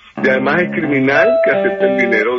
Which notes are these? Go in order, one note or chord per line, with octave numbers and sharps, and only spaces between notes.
C#2
C3
E5
G3
G3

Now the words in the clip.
Y además es criminal que acepten dinero